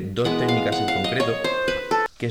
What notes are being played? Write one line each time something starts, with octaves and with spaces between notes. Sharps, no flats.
E3 G#3 B3 F#5
F5
F#5
F5
D#5
C#5
C5
B4
A4